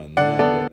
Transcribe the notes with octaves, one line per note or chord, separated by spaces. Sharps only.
D3 D5 F#5
B3 A4 D5